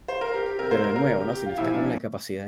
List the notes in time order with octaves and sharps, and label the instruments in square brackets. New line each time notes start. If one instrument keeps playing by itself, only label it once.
[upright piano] C5
A#4
G4
G4
C3 G3 A#4
C5
A#4
A#4
G4
G4
F4
A#2 F3 E4
D4